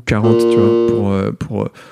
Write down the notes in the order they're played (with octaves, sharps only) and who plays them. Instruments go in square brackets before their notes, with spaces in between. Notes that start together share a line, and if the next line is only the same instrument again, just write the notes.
[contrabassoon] A#2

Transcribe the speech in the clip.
40, tu vois, pour, euh, pour,